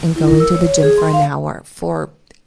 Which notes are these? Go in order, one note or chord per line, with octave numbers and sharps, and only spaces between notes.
E4
A#4
E6
C#5
C#5
G#4
C6
F5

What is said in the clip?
and going to the gym for an hour for